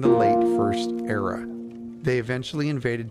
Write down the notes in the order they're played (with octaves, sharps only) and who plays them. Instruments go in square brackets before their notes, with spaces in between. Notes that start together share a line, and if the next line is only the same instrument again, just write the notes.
[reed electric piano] A#3 [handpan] F4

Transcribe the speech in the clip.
the late First Era. They eventually invaded